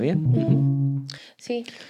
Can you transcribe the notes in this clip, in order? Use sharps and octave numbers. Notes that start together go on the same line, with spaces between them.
D#3
B2
E4
C#3